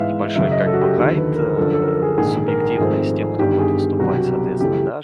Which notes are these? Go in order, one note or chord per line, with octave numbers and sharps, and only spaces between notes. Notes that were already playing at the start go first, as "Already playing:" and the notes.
Already playing: G#2 E3 G#3 B3 E5 F5
F#2 C#3 F#3 E5
D#5
A4
F#4
G4
D#2 D3 F3 A4
B4
A#4
F#2 D3 F3 A4
A4
A#4
A4
G#4
A#1 G#2 D#3 G#4
A#4
G#1 G#2 F3 A3 C4 G#4
G1 G2 D#3 G4
G#4
G4
C2 B2 F#3 F#4
G4
F#4
F#2 C#3 E3 A3 C#4 G4